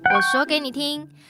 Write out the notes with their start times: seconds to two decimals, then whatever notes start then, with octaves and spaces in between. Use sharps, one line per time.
0.06 F#5
0.10 G5
0.15 C#6
0.20 G6